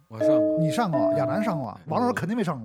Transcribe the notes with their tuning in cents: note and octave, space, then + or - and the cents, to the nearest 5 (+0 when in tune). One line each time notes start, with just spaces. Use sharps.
D#4 +0 A4 +0 D#5 +0
D4 +25 E5 +0 B5 +0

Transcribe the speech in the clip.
我上过，你上过，亚楠上过，王老师肯定没上过。